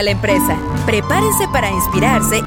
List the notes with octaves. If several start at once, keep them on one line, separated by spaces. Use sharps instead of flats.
A2 A5
G3 B3 D4 B5
F#2
D3 F#3 B3
F#2 D6
C6
D3 G3 C4 D6
A5
A1 B5
A2 F#3
E2 C6
D3 A3 D4 D6
G1 E6